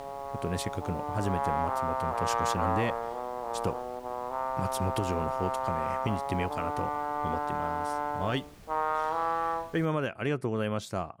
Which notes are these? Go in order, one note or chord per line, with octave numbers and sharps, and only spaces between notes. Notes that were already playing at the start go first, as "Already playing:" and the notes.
Already playing: C#3
D3
C#3
C3
A#2
A2
A#2
B2
A#2
B2
B2
C3
C#3
D3
D#3
E3